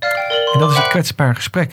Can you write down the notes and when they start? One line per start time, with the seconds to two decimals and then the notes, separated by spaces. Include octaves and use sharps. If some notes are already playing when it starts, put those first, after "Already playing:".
0.02 D5 F5 F6 C7
0.17 G5
0.30 A#4 D5 F#7
0.47 C6
0.62 D6
0.75 C5 E5 F#5 G5 B5 F#6